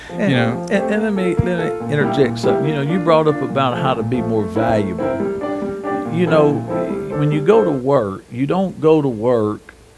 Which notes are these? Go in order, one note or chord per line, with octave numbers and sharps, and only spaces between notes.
F3
A3 C4 G4
F3
A3 C4 G4
A#3
F4 A4
A#3
F4 A4
A#2
G3 A#3 E4 G4
A#2
G3 A#3 E4 G4
A#3
D4 F4
A#3
D4 F4
A#2
F3 A3
A#2
F3 A3
A3
C4 E4 A#4
A3
C4 E4 A#4
G3
D4 G4 D5
G3
D4 G4 D5
A#2
F3 C4 E4 A4
A#2
F3 C4 E4 A4
G3
D4 A4 C5
G3
D4 A4 C5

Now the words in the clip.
And, you know, and, and let me let me interject something. You know, you brought up about how to be more valuable. You know, when you go to work, you don't go to work